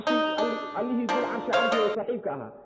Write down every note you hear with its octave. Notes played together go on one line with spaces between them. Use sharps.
D#4
D4
F3 A#3 D4
C5 C#5 F5
D3 D4 D#5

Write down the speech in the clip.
allihii dul carshi carshiga u saaxiibka ahaa